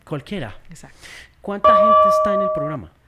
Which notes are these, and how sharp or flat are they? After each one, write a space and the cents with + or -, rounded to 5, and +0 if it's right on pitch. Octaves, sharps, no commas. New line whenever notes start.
D#5 +0 D6 -25